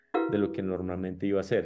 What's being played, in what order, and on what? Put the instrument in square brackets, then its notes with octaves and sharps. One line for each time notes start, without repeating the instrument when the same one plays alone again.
[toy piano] E4 F#4 G4 A#4 B4 F5